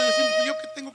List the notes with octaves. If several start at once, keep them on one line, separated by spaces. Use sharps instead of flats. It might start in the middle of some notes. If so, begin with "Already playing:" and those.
Already playing: D#5